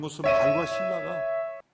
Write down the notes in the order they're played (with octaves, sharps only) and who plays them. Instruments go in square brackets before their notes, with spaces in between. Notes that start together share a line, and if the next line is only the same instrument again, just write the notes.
[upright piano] C#5 E5 D#7